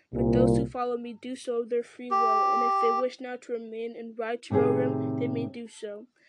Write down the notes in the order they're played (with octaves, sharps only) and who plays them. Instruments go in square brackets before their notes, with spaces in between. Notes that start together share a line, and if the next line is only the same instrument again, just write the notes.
[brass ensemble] C2 A#2
[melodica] G4
[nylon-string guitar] A2 C3 D#3 C4 G#4